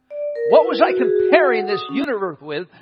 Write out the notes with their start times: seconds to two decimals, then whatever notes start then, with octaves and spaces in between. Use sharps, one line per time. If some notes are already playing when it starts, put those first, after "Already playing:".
0.11 D5
0.36 A#4
0.50 B4
0.62 E4
0.82 F#4
0.99 G#4
1.16 F#4
1.29 F#5
1.42 A4
1.69 D#6
1.89 C#4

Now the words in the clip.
What was I comparing this universe with